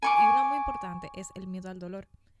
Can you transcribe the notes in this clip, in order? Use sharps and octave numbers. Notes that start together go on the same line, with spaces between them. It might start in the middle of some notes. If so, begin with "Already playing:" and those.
G#5 C#6 D6